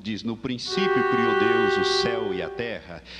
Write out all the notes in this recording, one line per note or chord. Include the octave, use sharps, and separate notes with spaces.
F#4 G4